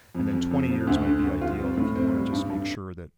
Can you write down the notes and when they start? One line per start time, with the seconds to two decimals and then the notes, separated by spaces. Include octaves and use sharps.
0.15 F2
0.33 F2
0.51 F2
0.69 F3
0.87 D2
1.05 D3
1.24 D2
1.41 F4
1.60 C4
1.77 A2
1.96 C4
2.15 G3
2.32 G2
2.50 G2